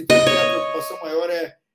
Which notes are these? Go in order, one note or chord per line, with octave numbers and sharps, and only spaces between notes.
D#5
C#5